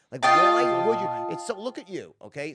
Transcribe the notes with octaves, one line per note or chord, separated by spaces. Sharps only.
F4 D#5 G5 A5